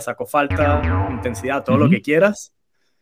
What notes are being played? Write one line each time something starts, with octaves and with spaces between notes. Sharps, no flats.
F#2
F#2
E2
E2
F#2
G2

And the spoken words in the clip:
sacó falta, intensidad, todo lo que quieras.